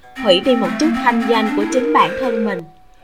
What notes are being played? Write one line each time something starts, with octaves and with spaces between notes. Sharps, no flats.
C4
C4
G3
A3
A#3
C4
A#3
C4
C4
D4
E4
A#4
C5
A#4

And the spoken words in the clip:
hủy đi một chút thanh danh của chính bản thân mình.